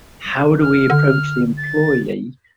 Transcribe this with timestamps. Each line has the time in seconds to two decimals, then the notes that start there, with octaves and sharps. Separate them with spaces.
0.62 F6
0.90 D3
1.58 A6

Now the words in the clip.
how do we approach the employee,